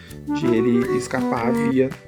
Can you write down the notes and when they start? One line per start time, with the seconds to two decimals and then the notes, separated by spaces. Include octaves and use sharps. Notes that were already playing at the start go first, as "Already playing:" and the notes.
0.28 D4
0.42 E4
0.57 F#4
0.72 G4
0.86 F#4
1.17 B3
1.40 A#3